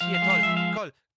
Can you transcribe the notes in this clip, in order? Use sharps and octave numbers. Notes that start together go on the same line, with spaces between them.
F3 F5
F5
G#3
F5
F3 E5
F5